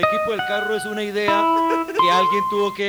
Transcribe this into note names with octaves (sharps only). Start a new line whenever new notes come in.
D#5
F#5
E4
C6